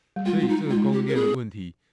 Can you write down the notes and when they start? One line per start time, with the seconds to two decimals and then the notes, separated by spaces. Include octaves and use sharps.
0.16 G3
0.26 G#3 F4
0.40 F4
0.48 D#4
0.70 G#3 F4
0.93 G4
1.08 A#4
1.16 C4 G#4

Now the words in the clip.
所以这个供应链的问题